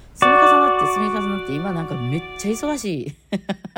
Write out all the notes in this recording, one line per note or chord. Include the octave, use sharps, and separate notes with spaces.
F#4 D5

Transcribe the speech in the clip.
積み重なって積み重なって今なんかめっちゃ忙しい。